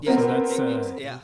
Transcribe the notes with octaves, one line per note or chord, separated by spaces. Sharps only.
B3 C4 A#4